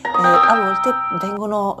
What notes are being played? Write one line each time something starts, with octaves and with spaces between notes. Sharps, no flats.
A#5
D#6
G5
E6
G5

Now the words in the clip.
eh, a volte vengono...